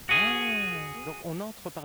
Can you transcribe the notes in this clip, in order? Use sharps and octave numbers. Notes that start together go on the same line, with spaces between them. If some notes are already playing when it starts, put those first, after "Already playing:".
F#4 G#4